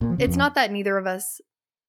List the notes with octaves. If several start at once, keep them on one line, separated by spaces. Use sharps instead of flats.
A#2
F3
C#3
F2